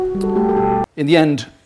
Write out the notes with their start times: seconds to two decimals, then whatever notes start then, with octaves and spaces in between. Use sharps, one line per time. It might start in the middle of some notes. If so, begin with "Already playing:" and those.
Already playing: F#4
0.15 G3
0.24 A4
0.36 A3 G4
0.49 A4
0.56 B2 G4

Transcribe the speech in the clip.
In the end,